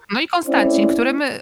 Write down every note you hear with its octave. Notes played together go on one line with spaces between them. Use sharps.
A3 C4 C#4 E4 C5 D5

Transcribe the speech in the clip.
No i Konstancin, którym